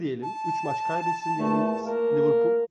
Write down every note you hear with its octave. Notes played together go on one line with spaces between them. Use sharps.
A5
E2 A#2 A3
A#3 A#4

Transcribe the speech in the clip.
diyelim. 3 maç kaybetsin diyelim Liverpool.